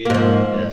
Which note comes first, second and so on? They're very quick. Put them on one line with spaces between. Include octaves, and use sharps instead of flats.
A#3 G#2 F3